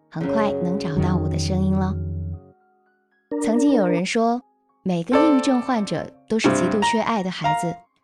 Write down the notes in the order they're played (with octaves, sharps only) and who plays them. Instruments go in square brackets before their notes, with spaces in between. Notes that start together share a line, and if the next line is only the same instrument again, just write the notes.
[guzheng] F#2 C#3
[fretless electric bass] F2 D#3 F#3
[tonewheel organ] D4 A#4
[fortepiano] C4 A4 D5
G2 C3
A#5
F5 A#5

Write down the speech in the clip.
很快能找到我的声音了。曾经有人说，每个抑郁症患者都是极度缺爱的孩子，